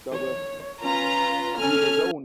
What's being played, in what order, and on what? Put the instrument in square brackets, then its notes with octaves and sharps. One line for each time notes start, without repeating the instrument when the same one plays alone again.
[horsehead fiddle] C#5
[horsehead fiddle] C#4 B4 [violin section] F4 A#5
[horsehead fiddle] C#4 A4 [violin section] G#5 F6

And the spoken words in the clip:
glaube, siehe The Zone,